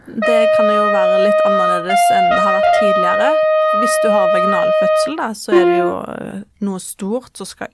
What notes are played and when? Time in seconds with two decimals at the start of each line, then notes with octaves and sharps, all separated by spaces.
0.22 D#5
1.89 F5
2.31 D#5
2.63 F5
2.73 D#5
5.52 F4